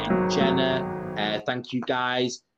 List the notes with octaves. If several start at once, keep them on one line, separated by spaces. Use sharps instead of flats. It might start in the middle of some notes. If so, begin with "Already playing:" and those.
Already playing: G#1 D#3
F#3
F#3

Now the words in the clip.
And Jenna, uh, thank you guys.